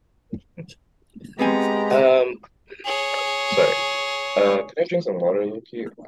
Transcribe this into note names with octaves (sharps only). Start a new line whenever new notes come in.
G#3 B3 C4 G4 G#5 A#5
G#4 C#5